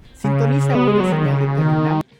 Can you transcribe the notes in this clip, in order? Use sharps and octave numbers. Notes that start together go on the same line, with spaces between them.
C#3
B3
G#3
F#3
D#3
C#3
D#3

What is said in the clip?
Sintoniza hoy la señal de TV UNAM